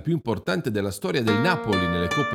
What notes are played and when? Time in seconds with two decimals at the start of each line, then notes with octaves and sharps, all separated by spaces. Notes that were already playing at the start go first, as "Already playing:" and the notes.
1.27 A#3
1.73 D5
2.11 D5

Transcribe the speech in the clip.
più importante della storia del Napoli nelle coppe